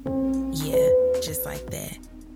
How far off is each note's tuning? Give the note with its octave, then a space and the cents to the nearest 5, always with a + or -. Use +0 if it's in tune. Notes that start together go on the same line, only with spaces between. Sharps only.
C4 +35
B4 +45